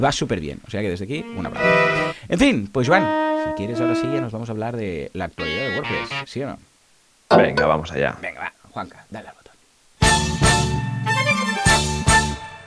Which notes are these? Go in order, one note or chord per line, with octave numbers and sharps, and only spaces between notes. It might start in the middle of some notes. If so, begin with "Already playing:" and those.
A#3
D#3 F3 G4 B4 D#5 E5
D#4
E4
C#4
A#2
C#3
B2 F3 G3 A3
B4
A1
A#2 C#3 F#3 G3
G3 A3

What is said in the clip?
va súper bien, o sea que desde aquí, un abrazo. En fin, pues Juan, si quieres ahora sí ya nos vamos a hablar de la actualidad de WordPress, ¿sí o no? Venga, vamos allá. Venga, va, Juanca, dale al botón.